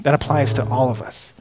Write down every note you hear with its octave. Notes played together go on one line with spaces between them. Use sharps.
A2 C#3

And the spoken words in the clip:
That applies to all of us.